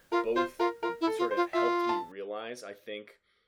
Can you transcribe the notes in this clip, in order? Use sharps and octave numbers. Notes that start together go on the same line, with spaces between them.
F4 A#4
F4 C5
F4 A#4
F4 A#4
E4
A4
F4
C5
F4
F4 E5
A5